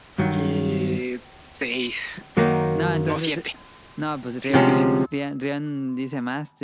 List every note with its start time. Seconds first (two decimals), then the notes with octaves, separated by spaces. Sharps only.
0.18 G2 D#3 F#3
2.37 F#2 D#3 F#3 A#3 D#4
4.54 D2 C3 F3 G#3 C#4